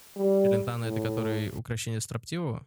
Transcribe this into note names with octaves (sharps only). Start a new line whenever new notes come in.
G3
A2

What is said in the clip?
Челентано— это который «Укращение строптивого»?